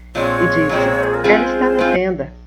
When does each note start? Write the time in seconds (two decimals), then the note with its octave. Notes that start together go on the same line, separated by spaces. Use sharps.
0.15 A#2 F3 G#3 C4 C#5
0.69 A#2 F3 G#3 C4
1.04 G#4
1.14 A#4
1.24 G#3 C4 F4 G#4 C5
1.78 G#3 C4 F4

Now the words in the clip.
E disse: Ela está na tenda.